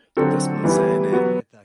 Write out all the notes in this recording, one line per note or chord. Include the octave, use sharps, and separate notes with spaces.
D3 F#3 C4 F#4 A4
E3 G3 B3 E4
F#3 B3 F#4